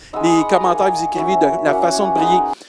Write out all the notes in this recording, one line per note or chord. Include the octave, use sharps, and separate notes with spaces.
G#3 B3 D#4 E6
D#6
B5
C#6
A#5
A#3 D#4 G#5
F#5
G#5
F#3 C#4 E4
F#3 A#3 C#4 E4 F#5
F#5
G#5
G#3 B3 D#4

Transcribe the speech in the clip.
les, commentaires que vous écrivez, de la façon de briller.